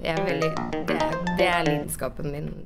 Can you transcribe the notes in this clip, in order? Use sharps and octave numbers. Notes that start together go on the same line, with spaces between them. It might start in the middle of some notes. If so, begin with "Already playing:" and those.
G3
C#3
D#5
A#1
D#3
D#2
D#4
C5
A5
F3
F5
D3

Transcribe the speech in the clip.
Jeg veldig, det, er, det er lidenskapen min